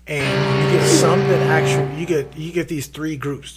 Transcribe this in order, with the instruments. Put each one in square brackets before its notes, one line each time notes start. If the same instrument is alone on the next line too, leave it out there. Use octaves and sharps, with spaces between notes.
[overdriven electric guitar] C#3 G3